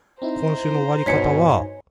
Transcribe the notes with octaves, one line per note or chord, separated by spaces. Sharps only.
C4 D#4 E4 C5 A#5
G2 B2 D#4 C#5 G#5 B6 C#7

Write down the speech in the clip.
今週の終わり方は、